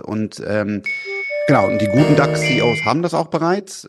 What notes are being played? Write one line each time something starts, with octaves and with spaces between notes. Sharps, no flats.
C#7
G4
D5
D2 D#3 A#3
C7 D7 F#7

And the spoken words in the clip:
Und ähm, Genau, und die guten DAX-CEOs haben das auch bereits.